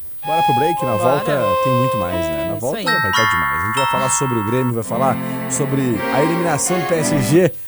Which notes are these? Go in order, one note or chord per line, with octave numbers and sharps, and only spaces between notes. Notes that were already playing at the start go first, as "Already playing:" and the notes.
G#5
C5
C5
E4
A5 E6 G6 A#6
B5 C#6 F6 A6 C7
A#5 E6 E7 G7
C3 F3 A3
A#3 C#4 G4 A#4 C5 C#5
F4 F#4 G#4 C#5 D#5
A#2 G3 B3 D4 E4